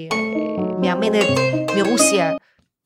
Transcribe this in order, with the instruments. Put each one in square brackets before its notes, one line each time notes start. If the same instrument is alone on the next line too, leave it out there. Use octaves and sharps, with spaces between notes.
[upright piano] A3 [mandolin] C#6
[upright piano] D#4
F#3
C4
G#3
[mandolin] C#5
[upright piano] C3
[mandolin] C5
[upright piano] D#4
[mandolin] C5
[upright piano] E3
[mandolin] C#5
[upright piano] C#4 [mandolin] D#5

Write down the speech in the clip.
מאמנת מרוסיה,